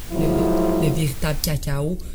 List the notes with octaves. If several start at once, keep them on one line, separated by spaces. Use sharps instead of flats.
G#2 F3 F#3 E4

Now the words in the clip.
le, le véritable cacao.